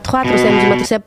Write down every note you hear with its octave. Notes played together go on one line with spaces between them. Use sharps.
B2
B2